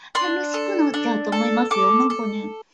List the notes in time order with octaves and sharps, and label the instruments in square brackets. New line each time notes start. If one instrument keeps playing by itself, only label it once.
[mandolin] D4 C6
A4
D4
A4
A4 D6
A4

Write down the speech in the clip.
楽しくなっちゃうと思いますよ。なんかね、